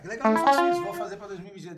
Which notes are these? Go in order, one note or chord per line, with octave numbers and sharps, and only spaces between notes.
A3
E4
C#4
F4